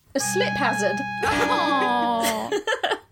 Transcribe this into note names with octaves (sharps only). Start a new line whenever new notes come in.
B2 G3 G#5
F#2 D4